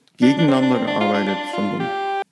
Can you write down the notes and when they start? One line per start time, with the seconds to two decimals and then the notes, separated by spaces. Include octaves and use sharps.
0.22 D4
0.38 D4
0.48 C4
0.62 D4
0.74 C4
0.87 D4
1.00 F4
1.14 D4
1.27 D4
1.53 F4
1.80 G4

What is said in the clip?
gegeneinander gearbeitet, sondern